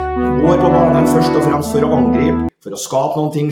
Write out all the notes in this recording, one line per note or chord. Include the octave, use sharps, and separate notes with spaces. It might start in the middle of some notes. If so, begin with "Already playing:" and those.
Already playing: D2 F#4
B3
D3
D4
D4
D2 E4
F#4
D3
F#4
E2
A3
B3
E3 B3
E4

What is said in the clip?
man går på banen først og fremst for å angripe, for å skape noen ting